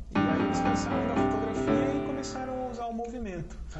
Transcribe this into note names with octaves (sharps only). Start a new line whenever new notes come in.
G2
F2
G2
F2
G2
F2 A2
G2 C3
C3
A2 D3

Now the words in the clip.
E aí eles cansaram da fotografia e começaram a usar o movimento.